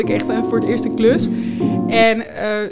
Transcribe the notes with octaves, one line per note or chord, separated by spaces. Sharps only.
A2 A3 C4 D#4 F4
F#4
A2 A3 C4 D#4 F4
A2 F#3 A#3 C#4
A2 F#3 A#3 C#4 F4